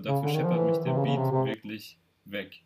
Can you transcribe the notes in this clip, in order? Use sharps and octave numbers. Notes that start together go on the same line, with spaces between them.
C#3
D3
D#3
F3
E3
C3
C#3
C#3
C3
C3